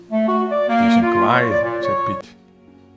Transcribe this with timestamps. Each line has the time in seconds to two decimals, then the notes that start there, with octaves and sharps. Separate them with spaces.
0.11 A3
0.28 F#4
0.51 D5
0.68 A#3
1.03 F4
1.32 C#5
1.50 D5
1.62 A#2
1.82 C#5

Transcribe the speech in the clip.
Het is een kwaaie, zei Piet.